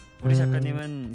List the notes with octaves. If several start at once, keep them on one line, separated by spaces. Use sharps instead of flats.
C3